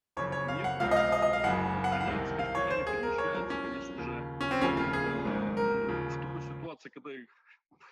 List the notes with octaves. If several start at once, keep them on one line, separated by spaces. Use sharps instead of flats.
F#1 F2 C#3 C#5
C#5
F5
F#5
C#2 C3 F3 F5
D#5
F5
D#5
D#5
F5
F#1 F#2 C#3 F#5
F#5
F5
F#5
C2 C3 D#3
F5
C#5
D#2 D#3 C5
G#4
A#4
C#5
C2 A#2 F3 A#4
C#4
D#2 C#3 F3
C#4
C4
F1 D#2 C#3 F3 C#4
F4
G#4
G#1 G#2 D#3
A#4
D#2 C#3 F3